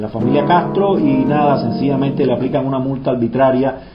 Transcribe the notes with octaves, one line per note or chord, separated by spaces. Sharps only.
D3 G#3 E4 F#4 B4
A3 D#4
F#3 A#3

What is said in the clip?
la familia Castro y nada, sencillamente le aplican una multa arbitraria